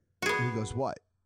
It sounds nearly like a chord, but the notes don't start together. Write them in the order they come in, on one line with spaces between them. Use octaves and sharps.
F#4 G#4 B3